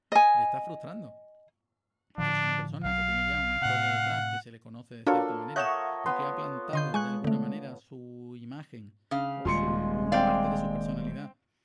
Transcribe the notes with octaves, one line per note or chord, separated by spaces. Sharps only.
D#5 G#5
A2 D3 F3 D4
B1 F#3 F5
A2 C3 F#5
A#3 D4 F4 F#4 A4 C#5
C#5 D#5 E5 F#5 C#6 F#6 G6 E7
B3 C6
D3 D#5 C6 G6
G#3 G#5 C#6 F#6
D3 A3
C#3 F5
D#1 D#2 G3 G#3 F4 C6 C#7
C4 D5 F5 G5